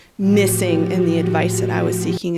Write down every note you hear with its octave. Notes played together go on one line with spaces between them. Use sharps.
A2 F3 F#4 G4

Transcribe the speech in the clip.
missing in the advice that I was seeking.